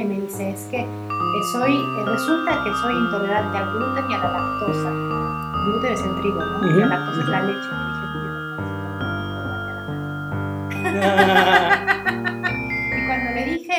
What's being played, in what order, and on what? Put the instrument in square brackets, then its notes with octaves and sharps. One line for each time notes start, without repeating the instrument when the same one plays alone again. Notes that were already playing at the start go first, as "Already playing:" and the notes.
Already playing: [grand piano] G3
G#2
G#2
[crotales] D6
[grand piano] F3 [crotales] D#6
[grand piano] C3 [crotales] D6
[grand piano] C4 [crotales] F6
[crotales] G6
[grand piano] C2 [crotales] F6
[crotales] D#6
[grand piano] F3
G2
[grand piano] C4 [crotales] D6
[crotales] D#6
[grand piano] G#1
[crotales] D6
[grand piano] D#3
[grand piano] D#2 [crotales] D6
[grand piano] F1 [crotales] D#6
[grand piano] F1
[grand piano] G#3 [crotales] G6
[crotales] G#6
[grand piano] D3 [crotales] F6
[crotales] D#6
[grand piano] C4 [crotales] F6
[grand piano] D#2
D#3
G2
[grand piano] G1 [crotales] F6
[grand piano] G1
D3
G2
[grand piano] G3 [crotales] D#7
[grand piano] G#1
G3
A#2
[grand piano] C2 [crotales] D7
[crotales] C7
[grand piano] C2 [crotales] A#6
[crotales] A#6
[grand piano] C4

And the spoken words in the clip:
y me dice, es que eh, soy, eh, resulta que soy intolerante al gluten y a la lactosa. Gluten es el trigo, ¿no? Y la Ujú, lactosa es ujú. la leche. Le dije, no, mi reina, intolera- intolerante a la madre. Y cuando le dije